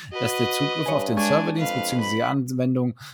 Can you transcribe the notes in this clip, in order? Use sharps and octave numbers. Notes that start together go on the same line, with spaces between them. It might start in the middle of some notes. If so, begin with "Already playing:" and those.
F#4 B4 D#5
G2 C#5 G#5
G#3 D4 G#5 C#6
F2 B4 F5
B5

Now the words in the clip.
dass der Zugriff auf den Serverdienst bzw. die Anwendung